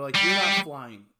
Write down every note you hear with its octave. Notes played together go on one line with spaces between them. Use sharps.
G3